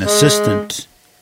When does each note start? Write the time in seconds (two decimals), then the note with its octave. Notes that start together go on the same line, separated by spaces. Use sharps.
0.05 G#3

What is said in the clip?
assistant